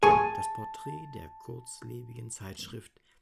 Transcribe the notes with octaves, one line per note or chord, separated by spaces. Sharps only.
G#4 G#5 A5 C#6